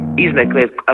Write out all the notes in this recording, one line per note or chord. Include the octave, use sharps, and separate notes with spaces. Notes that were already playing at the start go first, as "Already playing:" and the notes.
Already playing: F#2 D#3 A#3
F#3 B3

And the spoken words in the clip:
izmeklēt,